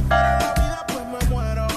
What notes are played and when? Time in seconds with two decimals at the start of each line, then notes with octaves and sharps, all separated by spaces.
0.11 E5 F5 G5 D6 F6 G#6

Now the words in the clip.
fuera la vida, pues me muero.